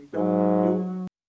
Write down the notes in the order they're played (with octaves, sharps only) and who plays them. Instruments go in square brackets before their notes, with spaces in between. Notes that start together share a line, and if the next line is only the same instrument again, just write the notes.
[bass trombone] G#2 [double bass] F#3